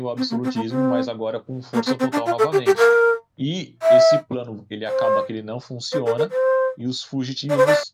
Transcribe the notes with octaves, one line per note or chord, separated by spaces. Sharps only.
C4
A#3
C4
A#3
C4
A#3
C4
C4
D4
F4
A4
G4
G4
A#4
E5
C5
C5
A#4
A#4
C5
D5
C5
D5